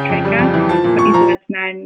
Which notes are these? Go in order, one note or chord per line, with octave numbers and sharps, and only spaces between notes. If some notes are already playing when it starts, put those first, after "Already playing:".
Already playing: C#3 G5
F2
G3
F2
E3
F3 A5
A#2
A#2 C#6
F3 A#5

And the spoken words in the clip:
Tracker von internationalen,